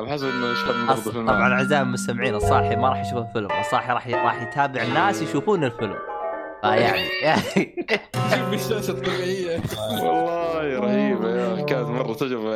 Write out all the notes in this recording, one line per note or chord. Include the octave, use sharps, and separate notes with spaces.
G3 A#4 E6 F#6
G3 B3 F6
G#4
G2 B4 F5
D5 A5 B5
F4 D#5 A5
A2 E3 G#3
D#4 A#4
D#4 G4 G#4 D5 D#5
F4 C#5 D5 D6
A#4 D#5 G#5 C6 D6
G4 E5 F#5
D#4 C#5 D#5
F#4 C#5 D5
C3 F#3
F#5
D2
G#3
F#3
D3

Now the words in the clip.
أبو حسن شاب برضه. في طبعا. أعزائي المستمعين الصاحي ما راح يشوف الفيلم الصاحي راح. راح يتابع الناس يشوفون الفيلم فيعني يعني شوف الشاشة الطبيعية والله رهيبة يا أخي، كانت مرة تجربة